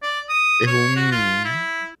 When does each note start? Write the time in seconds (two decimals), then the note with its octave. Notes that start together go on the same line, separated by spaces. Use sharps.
0.03 D5
0.29 D#6
0.66 C#5
0.96 F#4
1.12 F4
1.45 E4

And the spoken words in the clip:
Es un.